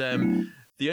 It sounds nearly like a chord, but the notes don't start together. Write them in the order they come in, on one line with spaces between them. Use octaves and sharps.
B3 D4 F#3 A3 E4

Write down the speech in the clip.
um, the